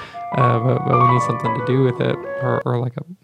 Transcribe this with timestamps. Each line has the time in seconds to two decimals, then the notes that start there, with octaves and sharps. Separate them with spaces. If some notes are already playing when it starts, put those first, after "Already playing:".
Already playing: D6
0.14 F5
0.32 B5
0.40 F#5 C#6
0.57 F5
0.75 F#5
0.92 F5 D6
1.01 C#6
1.09 B5
1.15 D5 F5 C#6
1.45 C#5 B5
1.58 B4
1.72 G#4
1.84 F#4
1.98 F4
2.24 C#5